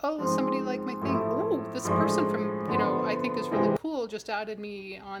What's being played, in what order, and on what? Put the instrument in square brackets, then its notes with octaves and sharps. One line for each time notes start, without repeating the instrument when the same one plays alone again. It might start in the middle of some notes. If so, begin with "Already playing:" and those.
[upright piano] G#2 F3 G#3 C4
A2 F3 A3 E4
A2 F3 G#3 D4
D3 F3 B3
C3 E3 G#3 C4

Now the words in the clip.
Oh, somebody liked my thing. Oh, this person from, you know, I think is really cool just added me on